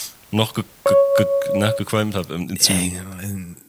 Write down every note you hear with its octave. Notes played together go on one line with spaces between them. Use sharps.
C#5